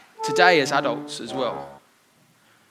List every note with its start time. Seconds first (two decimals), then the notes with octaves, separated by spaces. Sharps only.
0.18 A4
0.59 D3
1.27 C#2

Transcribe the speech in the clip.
today as adults as well.